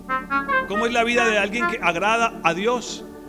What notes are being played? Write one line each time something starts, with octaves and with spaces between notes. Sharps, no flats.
C4
C#4
C#5
C5
D#5
F#4
F4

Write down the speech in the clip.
¿Cómo es la vida de alguien que agrada a Dios?